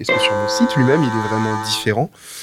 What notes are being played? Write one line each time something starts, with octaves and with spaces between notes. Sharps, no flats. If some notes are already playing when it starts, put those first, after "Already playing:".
A2 C5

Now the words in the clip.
Est-ce que sur mon site lui-même, il est vraiment différent?